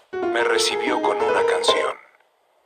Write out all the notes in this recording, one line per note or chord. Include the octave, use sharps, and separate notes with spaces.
F#4
F4
A#4
A4
G#4
D#4
G#4
A4
B4
A#4
C5